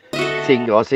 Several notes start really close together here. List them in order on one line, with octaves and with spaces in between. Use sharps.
D#5 E5 F#4 A4